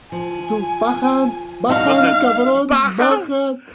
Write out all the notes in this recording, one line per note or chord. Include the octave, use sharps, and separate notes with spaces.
F3 G#5
G3 D#4 F#4 F5